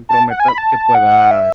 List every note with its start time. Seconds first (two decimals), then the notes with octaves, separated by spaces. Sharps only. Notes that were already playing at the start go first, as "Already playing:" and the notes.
0.09 A5
0.30 F#5
0.40 G#5
0.48 B5
0.58 A5
0.95 F#5
1.31 E5